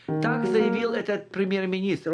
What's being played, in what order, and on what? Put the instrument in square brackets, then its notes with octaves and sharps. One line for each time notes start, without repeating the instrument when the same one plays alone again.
[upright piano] D#3
A#3
F#3
A#3
A#3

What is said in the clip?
Так заявил этот премьер-министр.